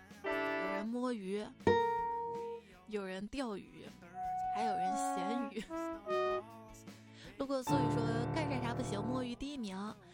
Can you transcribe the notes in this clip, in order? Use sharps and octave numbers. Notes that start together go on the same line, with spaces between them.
D4 E4 G4 A4
A#4
F#5
C#4
E4
F#4 D#5
D#1 D3 A5